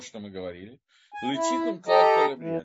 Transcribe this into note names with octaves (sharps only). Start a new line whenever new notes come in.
G#5
E4
G4 A4 D#5 A#5
E3